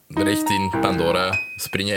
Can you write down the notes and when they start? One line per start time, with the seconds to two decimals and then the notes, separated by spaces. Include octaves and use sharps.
0.17 D#4
0.46 A#5
0.73 C2
1.33 D#7